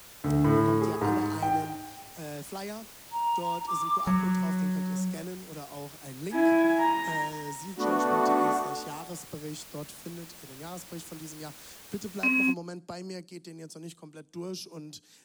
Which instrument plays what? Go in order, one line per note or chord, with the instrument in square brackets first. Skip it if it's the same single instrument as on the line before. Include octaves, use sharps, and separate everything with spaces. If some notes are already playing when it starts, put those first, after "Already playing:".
[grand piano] D2
A2
G#4
G#2
G5
[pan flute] A#5
D6
[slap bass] F#3
[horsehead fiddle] E4 G#5
A#5
[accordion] A3 B3 D4 F#4
[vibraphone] C4